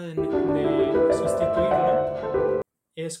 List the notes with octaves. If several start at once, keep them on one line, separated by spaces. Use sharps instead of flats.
E4 G4
D4 F#4
D4 F#4
A4
E4 G4
E4 G4
G4 B4
B4 D5
C5 E5
C5 E5
C5 E5
D5 F#5
C5 E5
A4 C5
G4 B4